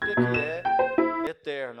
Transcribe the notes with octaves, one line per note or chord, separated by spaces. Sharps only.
G#6
B2
E7
G5
C5
E4